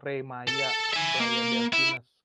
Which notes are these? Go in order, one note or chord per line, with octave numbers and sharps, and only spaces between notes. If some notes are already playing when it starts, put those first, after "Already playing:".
A4
E5 G#5
A#3
E4